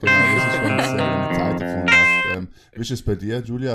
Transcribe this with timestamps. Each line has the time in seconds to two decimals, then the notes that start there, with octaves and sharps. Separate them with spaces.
0.07 C3 C5
0.38 D#3
0.69 C3
1.00 D#3
1.30 F2
1.61 F2
1.88 A#4
1.92 F2 C5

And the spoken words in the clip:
Genau, das ist, wenn's, äh, wenn die Zeit davon läuft. Ähm, wie ist es bei dir, Julia?